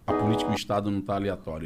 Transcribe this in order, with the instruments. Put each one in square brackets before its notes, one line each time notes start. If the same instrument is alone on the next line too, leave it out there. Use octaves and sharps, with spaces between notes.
[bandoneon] E2 E3 [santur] D#4 G#4 D#5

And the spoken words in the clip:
A política e o Estado não tá aleatório.